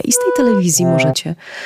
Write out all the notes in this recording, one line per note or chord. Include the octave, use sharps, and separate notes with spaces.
B4
C3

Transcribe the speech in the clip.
I z tej telewizji możecie